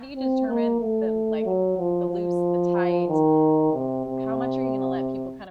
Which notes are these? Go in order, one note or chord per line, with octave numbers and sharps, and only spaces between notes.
C4
A#3
A3
F#3
F3
F3
D#3
C3
C3